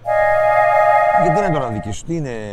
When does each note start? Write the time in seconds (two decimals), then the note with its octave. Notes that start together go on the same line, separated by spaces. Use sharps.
0.05 D5 D#5 F5 G#5